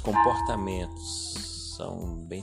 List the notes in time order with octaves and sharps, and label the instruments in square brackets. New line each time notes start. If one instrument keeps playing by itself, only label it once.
[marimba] E2 G#5 A#5 C6 A6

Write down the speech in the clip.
comportamentos são bem